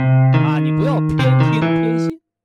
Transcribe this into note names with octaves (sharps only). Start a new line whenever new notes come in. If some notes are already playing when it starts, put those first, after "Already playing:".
Already playing: C3
D#3
C3
D#3
E3